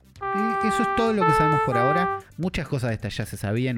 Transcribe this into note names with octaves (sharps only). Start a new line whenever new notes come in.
G4
A4
G4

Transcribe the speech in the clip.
eh, eso es todo lo que sabemos por ahora. Muchas cosas de estas ya se sabían.